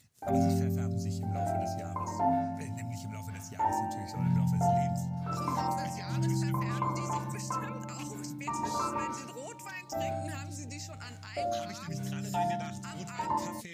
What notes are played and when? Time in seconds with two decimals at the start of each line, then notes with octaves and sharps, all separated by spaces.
0.22 G5
0.26 G2 F3 A3 C4 G4 D5 F5
1.23 G5
1.35 F5
1.46 E5 G5
1.96 C6
2.08 A#5
2.19 E3 A3 C4 F5 A5
3.59 A5
3.64 G5 A#5
4.13 F2 C3 F3 A#3
4.61 F5 A5
5.26 E6
5.37 D6
5.48 C6
5.57 G5 A#5
6.06 C3 G3 A#3 E4
6.54 C6
6.69 D6
6.82 C6
6.97 D6
7.09 A5 C6
7.50 C6 E6
7.99 D3 A3 D4
8.47 A#5 D6
8.63 A#5 D6
8.74 D6
8.79 C6 E6
8.95 A#5 D6
9.92 G2 E3 A#3 D4 E5 G5
11.37 D5 F5
11.86 C3 G3 D4 G4
12.34 F5 A5
13.19 A#5
13.30 A5 C6